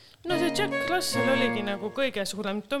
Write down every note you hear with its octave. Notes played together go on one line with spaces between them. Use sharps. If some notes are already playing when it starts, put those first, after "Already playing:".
C#3 A#3 D#5
C#5
A#2 A#3 C#5